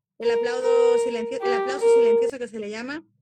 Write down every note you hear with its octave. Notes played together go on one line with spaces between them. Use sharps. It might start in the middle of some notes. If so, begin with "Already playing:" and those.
A#4
A#4
G4
A#4